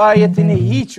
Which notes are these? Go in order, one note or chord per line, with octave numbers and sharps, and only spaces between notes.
F3
E3
A2
A#2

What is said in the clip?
ayetini hiç